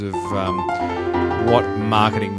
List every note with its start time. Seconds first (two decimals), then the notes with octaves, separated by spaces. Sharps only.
0.13 F3 A5
0.25 C6
0.31 F2
0.46 F3 C6
0.58 A5
0.64 F3 F5
0.80 F2 F5
0.89 A4
0.96 F3 G4
1.06 F4
1.14 F2 G4
1.21 F4
1.30 F2 G4
1.39 F4
1.46 G2 G4
1.64 G2
1.81 G2
1.96 A3
2.13 A4